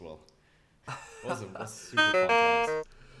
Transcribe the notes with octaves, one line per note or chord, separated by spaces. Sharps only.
D#4
F#3
A#3
D#3